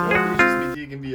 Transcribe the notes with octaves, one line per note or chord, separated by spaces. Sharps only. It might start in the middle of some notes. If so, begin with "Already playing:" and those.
Already playing: F3
G#4
G#3 F#4
C4 F4